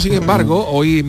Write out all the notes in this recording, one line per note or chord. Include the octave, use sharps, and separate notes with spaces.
C#3
G3
E3
B2
A2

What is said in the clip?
sin embargo, hoy